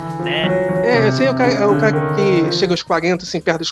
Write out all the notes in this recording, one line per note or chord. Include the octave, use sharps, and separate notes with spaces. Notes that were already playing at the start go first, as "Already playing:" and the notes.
Already playing: D3 E3
F3
F#3
F#3
C3
C3
C#3
D3
D#3
D#3
F3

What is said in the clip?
né? É, eu sei o cara, é o cara que chega aos 40, assim, perto dos